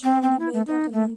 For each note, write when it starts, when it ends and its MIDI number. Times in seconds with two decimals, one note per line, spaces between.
0.03 0.21 60
0.23 0.37 60
0.40 0.49 64
0.53 0.62 57
0.67 0.86 63
0.93 1.04 57